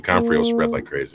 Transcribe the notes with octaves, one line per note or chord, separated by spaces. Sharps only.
A#3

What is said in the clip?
Comfrey will spread like crazy.